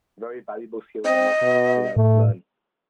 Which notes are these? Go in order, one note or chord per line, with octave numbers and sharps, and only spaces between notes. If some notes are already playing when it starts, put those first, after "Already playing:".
C4 D#5
B2
A2 A3